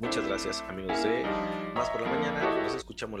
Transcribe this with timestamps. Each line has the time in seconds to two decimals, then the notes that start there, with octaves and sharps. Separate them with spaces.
0.03 A3 C4 D4 E4
0.89 A#3 C#4 E4 G#4
1.24 F3 G3 D4 D#4
1.76 C#5 D#5 E5 A#5
2.05 F2 F3 A#3
2.40 E4 F#4 G4 A4 C#5 D#5